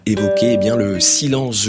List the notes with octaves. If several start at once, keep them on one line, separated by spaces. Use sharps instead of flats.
G3
D#4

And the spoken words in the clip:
évoquer eh bien, le silence